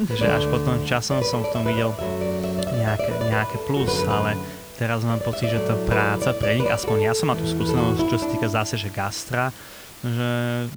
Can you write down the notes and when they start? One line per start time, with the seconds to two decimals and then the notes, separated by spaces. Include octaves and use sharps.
0.11 B4
0.21 D2 D3 A3 D5
1.11 D5
1.22 B4
1.33 A4
1.44 D5
1.55 E5
1.66 B4
1.77 D5
1.99 F#2 F#3 A3 E5
2.21 D5
2.44 E5
2.59 D5
2.67 E5
2.74 D5
2.88 E5
2.99 D5
3.11 B4
3.21 D5
3.32 B4
3.55 A4
3.77 F#2 D3 A3 F#4
3.88 B4
3.99 B4
4.10 B4
5.10 D5
5.21 D5
5.33 E5
5.44 D5
5.55 A2 F#3 A3
5.92 B4
5.99 D5
6.22 D5
6.43 D5
6.60 B4
6.66 D5
6.84 F#4
6.88 A4
7.32 E2 E3 A3
7.60 B4
7.69 A4
7.77 F#4
7.99 E4
8.22 D4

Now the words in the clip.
že až potom časom som v tom videl nejaké, nejaké plus, ale teraz mám pocit, že tá práca pre nich, aspoň ja som mal tú skúsenosť, čo sa týka zase, že gastra, že